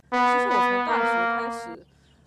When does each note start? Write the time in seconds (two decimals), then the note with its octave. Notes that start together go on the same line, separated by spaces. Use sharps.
0.13 B3
0.50 B3
0.88 A#3